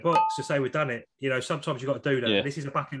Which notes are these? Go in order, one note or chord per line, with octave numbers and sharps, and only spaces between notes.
A5 D#6